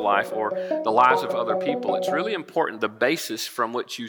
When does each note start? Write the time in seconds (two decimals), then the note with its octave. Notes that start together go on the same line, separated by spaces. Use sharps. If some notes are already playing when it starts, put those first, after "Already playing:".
Already playing: B3 B4
0.12 F#3
0.32 F#3
0.51 F#3
0.71 D#4
0.90 F#3
1.10 F#3 A#4
1.29 F#3
1.50 F#3
1.68 B3
1.88 F#3
2.07 F#3